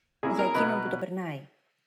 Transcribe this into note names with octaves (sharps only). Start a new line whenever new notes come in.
A#2 A#3 C#4 E4 G#4
A#4
B2 F#3 B3 D#4 B4
B2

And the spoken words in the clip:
για εκείνον που το περνάει.